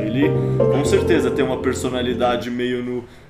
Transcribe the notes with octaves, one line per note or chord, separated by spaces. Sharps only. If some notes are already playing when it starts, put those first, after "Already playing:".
Already playing: C3 G3 A#4 D5 D#5
C3
G4 A#4
C2
A3 A4 C5
F2
A#4
A4
A3 G4 A#4
D#3
F2
F2
G3 F4 A4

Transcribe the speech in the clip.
Ele com certeza tem uma personalidade meio no